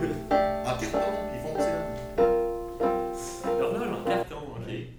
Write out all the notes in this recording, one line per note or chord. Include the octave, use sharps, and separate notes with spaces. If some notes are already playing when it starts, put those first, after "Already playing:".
Already playing: A3 G4
A3 D4 G4
A3 D4 G4
A3 D4 G4
G3 C4 F4 A#4
G3 C4 F4 A#4
G3 C4 F4 A#4
G3 C4 F4 A#4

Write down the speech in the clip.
en carton, puis il fonctionne. L'horloge en carton, ok.